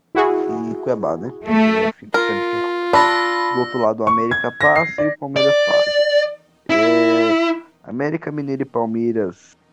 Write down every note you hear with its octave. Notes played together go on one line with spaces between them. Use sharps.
E4 F#4 G#4
A3
F4 A#4
D4 A5 B5 E6 A#6
C#6
G#6
A#6
C7
D5
D5
E4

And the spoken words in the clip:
E Cuiabá, né? Primeira fi- semifinal. Do outro lado, o América passa e o Palmeiras passa. É, América Mineiro e Palmeiras.